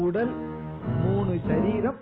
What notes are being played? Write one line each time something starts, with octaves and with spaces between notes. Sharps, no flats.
D#2 D#3
A#1 G#2 B2 E3 A3
A1 F#2 A2 G3 G#3 A#3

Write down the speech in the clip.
உடல் மூணு சரீரம்